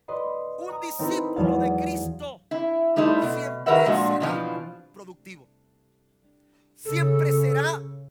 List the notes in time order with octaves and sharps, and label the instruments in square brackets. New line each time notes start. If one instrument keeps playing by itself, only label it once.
[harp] B4 D5 D#5 C6
A#5 D#6
C4 D#4 E4 A#4 B4
E2 F#3 G#3 D4 F5 A5
[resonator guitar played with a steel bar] E4
G3 A3 D#4 E4 C5
B2
D#3 G4 A#4 B4 E5 F#5
A#2 F3 G#3 D4 F#4
B2 E3 F3
[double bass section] C#3 [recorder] A4